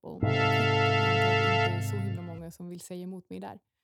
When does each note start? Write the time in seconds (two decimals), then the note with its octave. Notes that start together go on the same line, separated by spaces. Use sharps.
0.22 G#2 C3 A4 E5 F5